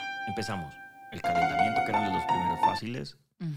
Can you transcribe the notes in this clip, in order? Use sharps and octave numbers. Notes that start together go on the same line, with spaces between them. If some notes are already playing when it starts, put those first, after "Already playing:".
Already playing: G5
F5
F5
F#5
F#5
F#5
A5
A#5
A5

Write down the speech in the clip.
empezamos. El calentamiento, que eran los dos primeros fáciles.